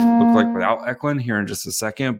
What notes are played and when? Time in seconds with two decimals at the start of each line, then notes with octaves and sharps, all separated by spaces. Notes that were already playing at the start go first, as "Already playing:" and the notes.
Already playing: A#3